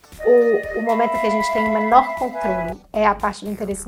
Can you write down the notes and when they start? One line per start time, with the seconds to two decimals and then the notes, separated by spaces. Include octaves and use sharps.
0.19 D5 D#5
0.85 E5 F5 B5
2.32 B4 E5 G#5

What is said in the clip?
o, o momento que a gente tem o menor controle é a parte do interesse